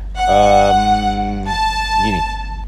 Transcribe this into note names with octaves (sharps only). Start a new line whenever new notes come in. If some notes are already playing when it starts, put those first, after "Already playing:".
F#5
A5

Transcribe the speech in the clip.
um, gini